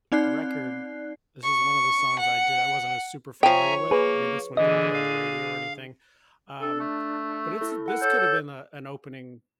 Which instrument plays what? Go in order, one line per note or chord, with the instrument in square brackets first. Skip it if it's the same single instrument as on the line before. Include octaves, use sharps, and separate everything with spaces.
[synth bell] C4 D#4 D5 F#6 C7
[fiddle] C#6
F#5
[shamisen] F3 G5 [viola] C#5 [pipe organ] E5 G#5 A#5
[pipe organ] A#3 [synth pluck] G#4 B4
[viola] D3 G#4 [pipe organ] E3 [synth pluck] D#5
[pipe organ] F5
[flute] D4 [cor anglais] A4
[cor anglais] A3
[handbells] E4 A4
A4 F#5 F#6
[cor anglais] A4 [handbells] C#5 [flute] G6
[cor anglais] A4